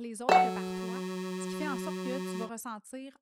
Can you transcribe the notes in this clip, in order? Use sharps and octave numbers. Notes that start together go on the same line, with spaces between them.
F#3 A4 F#5